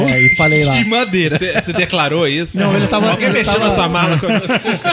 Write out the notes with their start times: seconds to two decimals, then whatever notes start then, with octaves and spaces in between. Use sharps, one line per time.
0.08 C7
2.70 D4 D#4 B4 C#5
3.21 A4 F6
3.58 F4 A#4 F#5
3.78 C4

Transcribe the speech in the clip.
É, e falei lá. De madeira. Você, você declarou isso? Não, ele tava- Alguém ele mexeu tava- na sua mala?